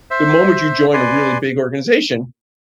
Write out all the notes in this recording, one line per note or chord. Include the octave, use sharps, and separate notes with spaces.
C5 E5
B4 D5 G#5 C6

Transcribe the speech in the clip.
The moment you join a really big organization,